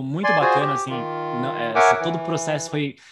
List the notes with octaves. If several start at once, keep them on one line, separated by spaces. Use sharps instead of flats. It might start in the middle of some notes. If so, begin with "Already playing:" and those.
D5 G#5 C6
F4 F#4 G#4 C5 G#5
G4
D#3 F4
A#4 C#5 E5 F#5 G#5 D6
E3